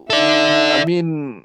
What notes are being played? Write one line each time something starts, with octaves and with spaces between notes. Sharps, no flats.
D#4 A4 D5 E5